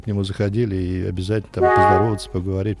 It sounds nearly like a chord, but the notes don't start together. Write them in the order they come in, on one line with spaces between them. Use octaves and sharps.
F#4 D#5 G#4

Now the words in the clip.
к нему заходили и обязательно там поздороваться, поговорить.